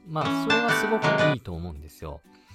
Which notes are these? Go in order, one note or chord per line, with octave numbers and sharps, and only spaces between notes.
E3 C#4
D4 C5 A5
A3 B3 F#4 G4 D5
C3 D#3 F#3 G#3 A#3
B2 B4 D5 D#5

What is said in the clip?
まあ、それはすごくいいと思うんですよ。